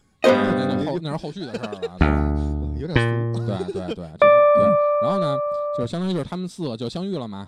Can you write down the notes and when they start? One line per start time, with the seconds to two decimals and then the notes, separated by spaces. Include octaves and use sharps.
0.24 G2 G3 B3 C5 D#5
2.01 D2
2.96 A#2
4.22 D5 D6